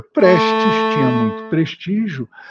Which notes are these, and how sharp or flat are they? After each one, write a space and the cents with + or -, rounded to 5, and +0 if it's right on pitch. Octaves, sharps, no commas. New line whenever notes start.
A3 +10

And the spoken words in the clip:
Prestes tinha muito prestígio,